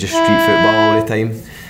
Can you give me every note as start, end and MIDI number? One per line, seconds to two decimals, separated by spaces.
0.11 1.03 64